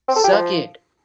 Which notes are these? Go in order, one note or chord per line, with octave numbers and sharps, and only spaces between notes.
C4
A4
G4
F3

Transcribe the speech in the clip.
Suck it.